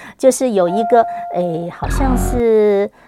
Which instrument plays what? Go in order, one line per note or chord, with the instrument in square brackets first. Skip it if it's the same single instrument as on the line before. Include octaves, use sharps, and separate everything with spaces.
[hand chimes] F5 A5
[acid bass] F1 [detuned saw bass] F#2 [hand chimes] G#6 A6